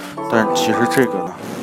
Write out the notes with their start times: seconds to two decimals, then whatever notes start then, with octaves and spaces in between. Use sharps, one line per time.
0.17 E4 A4 C#5
0.32 B3 C4 G4 B4
0.52 A5
0.73 D5 D#6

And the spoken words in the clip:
但其实这个呢，